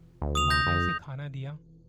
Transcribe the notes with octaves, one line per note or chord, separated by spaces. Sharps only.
D2
D#6 F7
G6 A#6
F2